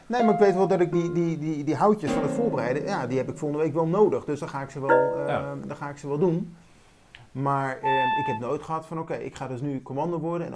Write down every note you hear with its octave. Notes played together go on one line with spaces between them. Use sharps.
F5
F4
D#3 F#3 A3 A#3 C4 D4
E4 B4 D5 D#5
A5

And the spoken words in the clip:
Nee, maar ik weet wel dat ik die, die, die, die houtjes van het voorbereiden, ja, die heb ik volgende week wel nodig. Dus dan ga ik ze wel, eh, Ja. dan ga ik ze wel doen. Maar eh, ik heb nooit gehad van, oké, ik ga dus nu commando worden en